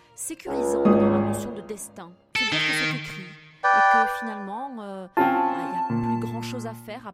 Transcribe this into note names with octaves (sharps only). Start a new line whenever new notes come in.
C#2
G#1 G#2 D#6
A4
D#3
B4 D5 G5
C4 C#4 F4 A5
A#2